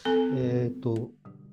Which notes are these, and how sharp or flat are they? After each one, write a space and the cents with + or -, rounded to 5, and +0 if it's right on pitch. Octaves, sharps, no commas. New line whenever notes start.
C4 -35 A4 +0 G#5 -15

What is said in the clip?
えっ、と、